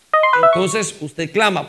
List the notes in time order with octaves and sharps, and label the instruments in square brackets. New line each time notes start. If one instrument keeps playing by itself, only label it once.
[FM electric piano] D#5
C6
B4
E5
C#6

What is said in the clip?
entonces usted clama.